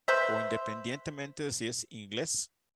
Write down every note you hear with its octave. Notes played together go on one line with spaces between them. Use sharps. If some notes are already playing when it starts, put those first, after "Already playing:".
B4 C5 E5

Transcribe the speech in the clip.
o independientemente de si es inglés,